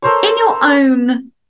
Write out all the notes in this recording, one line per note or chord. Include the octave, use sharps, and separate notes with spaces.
A4 A#4 C5 C#5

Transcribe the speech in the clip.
in your own